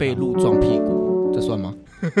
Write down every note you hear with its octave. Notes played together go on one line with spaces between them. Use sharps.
F#3
F#3
D4
A3
F#3
F#3
D4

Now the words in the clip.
被鹿撞屁股，这算吗？